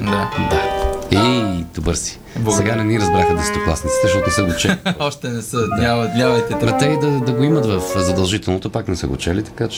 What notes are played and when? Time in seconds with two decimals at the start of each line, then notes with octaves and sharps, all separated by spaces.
0.07 G#3 A5
0.32 D3 D4
0.50 G4 B4 D5 D#5
1.15 F#3 E4 A#4 F5
2.48 E4
2.94 G#4
3.36 G#3
3.84 C5
4.22 D5
5.56 D#6
5.71 F5
6.23 A#4
6.51 D4
6.69 C4
6.91 A#4
7.08 A5
7.21 D3
7.49 A2
7.70 F#2
7.88 C#5
8.09 C3